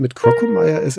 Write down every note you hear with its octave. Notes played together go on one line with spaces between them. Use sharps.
A#4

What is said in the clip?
mit Crocomire ist